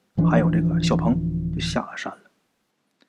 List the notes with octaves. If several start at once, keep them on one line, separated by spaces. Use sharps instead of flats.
D1 E3 F3 D4